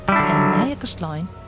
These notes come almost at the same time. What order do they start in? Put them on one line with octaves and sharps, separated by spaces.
G3 E4 D4 D3 F#3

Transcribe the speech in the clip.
en een nije kastlein